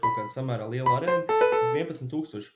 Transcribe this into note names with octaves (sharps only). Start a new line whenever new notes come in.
B5
B5
C5
A4
B4
A4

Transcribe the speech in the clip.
kaut kāda samērā liela arēna. 11,000